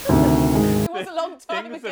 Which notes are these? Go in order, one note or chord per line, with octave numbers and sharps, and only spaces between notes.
D2 C3 D#3
G#2 D#3 G#3